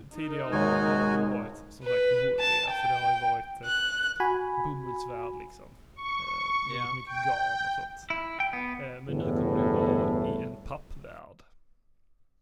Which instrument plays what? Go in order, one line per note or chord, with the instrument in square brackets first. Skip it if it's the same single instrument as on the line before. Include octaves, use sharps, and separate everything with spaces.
[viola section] D#4 A#4
[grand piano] G#1 D#2 C#5 [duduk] G#3 [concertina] F#4 G#5
[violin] B4
A5
G5
F#6
[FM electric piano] F#4 G#5 B5
[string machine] C#6
G5
[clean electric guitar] E4
G5
B3
[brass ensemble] G1 E2 A2